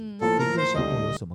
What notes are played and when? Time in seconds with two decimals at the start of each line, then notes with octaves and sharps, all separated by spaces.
0.21 A2 F3 A#3 F4 A4
0.39 A#4
0.57 C5
0.75 D2 D3 G3 D4 D#5